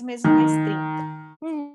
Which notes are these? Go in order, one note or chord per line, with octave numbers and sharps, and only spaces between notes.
D#3